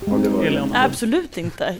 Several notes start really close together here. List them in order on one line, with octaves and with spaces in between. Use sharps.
G4 G#3 C4 D#4